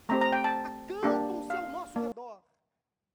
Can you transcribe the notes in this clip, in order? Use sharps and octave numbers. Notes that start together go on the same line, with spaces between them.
A3 C4 G4 A#5
A#5
G5
A5
A#3 D4 G4
F5
A#3